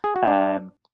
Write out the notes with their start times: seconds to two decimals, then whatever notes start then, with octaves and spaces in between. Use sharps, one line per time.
0.04 G#4
0.16 F#4
0.27 D4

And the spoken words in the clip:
um,